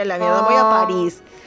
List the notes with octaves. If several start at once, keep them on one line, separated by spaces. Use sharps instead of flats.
A3